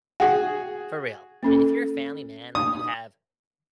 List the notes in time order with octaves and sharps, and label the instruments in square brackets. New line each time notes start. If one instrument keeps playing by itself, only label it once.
[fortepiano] F#4 G#4 [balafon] F#5 G5
[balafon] A#3 C#4 A4
[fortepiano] D#6